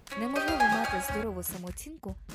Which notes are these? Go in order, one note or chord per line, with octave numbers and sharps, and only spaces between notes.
C#4
G4 D#5
F5
G4 G#5
D#6
C#4 F6
C#4